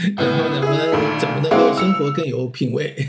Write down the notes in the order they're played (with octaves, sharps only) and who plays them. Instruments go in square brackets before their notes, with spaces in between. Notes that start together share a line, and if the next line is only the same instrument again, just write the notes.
[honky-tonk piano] A2 E3 B3
E4 G#4
D2 A#2 D#3 A3
G#3 A#3 C4 E4 F#4
E6 C#7 F7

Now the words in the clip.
然后能不能怎么能够生活更有品味？